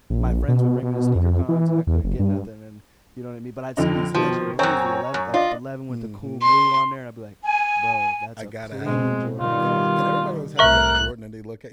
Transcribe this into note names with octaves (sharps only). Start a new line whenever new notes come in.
A#1
B2
B2
F2
E3
E2
F#1
G2
F2 D3 D#4
B2 D#3 F3
F#2 C4 C#5 G#5 A#5
F#2
D4 F4 D5 D#5
C6
G#5
B2 G#3 C4
B2 D#3 G3 F4
C2 A2 A#4 E5 C#6 F#6